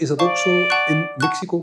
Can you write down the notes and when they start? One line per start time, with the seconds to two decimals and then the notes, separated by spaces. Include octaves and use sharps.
0.19 C5 D5 F5 A5 C#6
0.70 F#5 A5 C#6 F#6
1.20 F#5 A5 C#6 F#6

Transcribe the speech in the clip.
Is dat ook zo in Mexico?